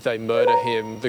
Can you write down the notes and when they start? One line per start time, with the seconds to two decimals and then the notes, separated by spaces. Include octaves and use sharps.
0.34 C#5
0.41 B4
0.47 A#5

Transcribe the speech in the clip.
they murder him. The